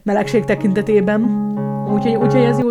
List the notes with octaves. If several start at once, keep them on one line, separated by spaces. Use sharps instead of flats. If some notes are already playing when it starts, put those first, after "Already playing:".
C#3
D#4
G#4
G#3
C#3
C4
C#3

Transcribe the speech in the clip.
melegség tekintetében. Úgyhogy, úgyhogy ez jó